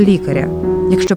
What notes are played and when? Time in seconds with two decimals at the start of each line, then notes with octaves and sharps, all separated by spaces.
0.02 F#3
0.32 E2
0.63 F#3